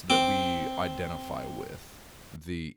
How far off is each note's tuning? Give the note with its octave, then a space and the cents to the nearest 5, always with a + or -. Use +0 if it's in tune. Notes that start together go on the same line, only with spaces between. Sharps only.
C4 +0 D6 +0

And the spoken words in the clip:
that we identify with, the